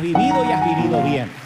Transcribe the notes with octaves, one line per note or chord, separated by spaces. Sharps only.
F#2 D#3 F#5
A#5
A#5
G#5
A#2 F3
F5